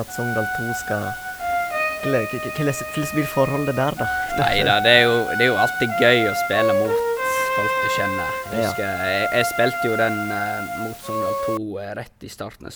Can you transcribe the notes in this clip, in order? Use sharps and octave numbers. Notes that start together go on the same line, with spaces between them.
F#5
F5
D#5
D#5
F#5
F5
F#5
F#5
F5
C#5
A#4
C5
F5
C#5